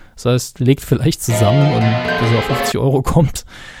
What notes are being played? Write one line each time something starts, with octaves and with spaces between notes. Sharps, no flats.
F2 F3 D#5 F5
A4 D#5 F#5
B2 F4
A#2 G#3 F4 A4 G6
C4 G4 G#4
A3 B3 G#4 C#5 F5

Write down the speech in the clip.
Das heißt, legt vielleicht zusammen und dass er auf 50 Euro kommt,